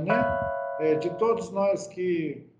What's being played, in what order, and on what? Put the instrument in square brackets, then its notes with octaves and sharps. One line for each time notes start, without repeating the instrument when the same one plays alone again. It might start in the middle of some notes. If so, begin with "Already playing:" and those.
[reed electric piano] C#5 E5 F5 B5 F#6